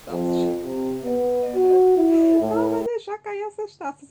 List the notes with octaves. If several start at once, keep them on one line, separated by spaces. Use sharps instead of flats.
F2
C3
B3
F#4
E4
A2